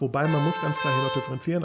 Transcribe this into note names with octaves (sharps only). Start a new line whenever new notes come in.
A4 C5
A4 C5